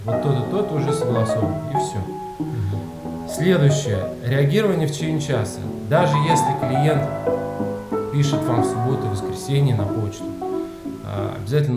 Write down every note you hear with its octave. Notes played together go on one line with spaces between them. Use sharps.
E5
B1 D#5
B1
E3
A4
B4
A2
C#5
D#5
D#3 E5
F#3 G#5
F#3
D#3
E2
E2
D#5
F#3 E5
F#3 D#5
B4
C#5
E2 D#5
F#3
F#3
E2
F#3
A2
A2 A5
B5
B1 A5
G#5
G#1 E5
F#5
E5
G#1
G#1 B4
G#2
G#2 A4
A1
D#4
E4
A1 F#4
G#2
F#3
G#1
D#4
F#3 E4
F#2 E4
F#4
F#3 E4
A1
F#3 E4